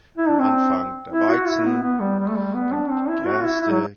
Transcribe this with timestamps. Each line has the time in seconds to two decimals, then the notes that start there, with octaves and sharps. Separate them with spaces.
0.18 E4
0.29 D4
0.39 C4
1.11 E4
1.29 F#4
1.47 E4
1.65 B3
1.83 B3
2.00 G3
2.19 G3
2.29 A3
2.36 G3
2.54 B3
2.72 D4
2.90 C4
3.08 E4
3.26 F#4
3.43 E4
3.61 E4
3.71 F#3